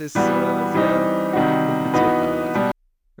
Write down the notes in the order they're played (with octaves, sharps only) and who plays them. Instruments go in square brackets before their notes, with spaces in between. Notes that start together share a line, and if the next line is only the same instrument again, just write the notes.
[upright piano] E3 G3 B3 F#4
E3 G3 C4 D#4
C3 D#3 G3 D#4 F#4
E3 B3 D#4 F#4 B4
B2 G3